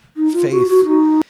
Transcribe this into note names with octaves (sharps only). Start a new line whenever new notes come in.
D#4
F4
F#4
F#4
D#4